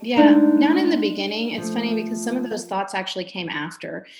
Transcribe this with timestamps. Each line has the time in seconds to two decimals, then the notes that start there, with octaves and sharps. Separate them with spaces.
0.16 G#3 A3 D4 D#4
1.58 F3 A3